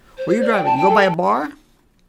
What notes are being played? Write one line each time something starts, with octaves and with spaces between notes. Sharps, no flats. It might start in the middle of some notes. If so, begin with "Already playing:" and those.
C5
C5
D5
G5
A5
G5
A4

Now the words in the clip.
or you're driving, you go by a bar,